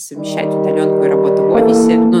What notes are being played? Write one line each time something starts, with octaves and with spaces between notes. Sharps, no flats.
D#3 G3
E3 A#3 A4